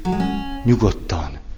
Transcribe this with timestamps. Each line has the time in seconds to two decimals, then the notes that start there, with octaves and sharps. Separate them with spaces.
0.05 F#3
0.12 G#3
0.20 C#4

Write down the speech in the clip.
Nyugodtan.